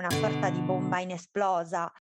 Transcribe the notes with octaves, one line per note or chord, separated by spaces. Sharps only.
B2 D3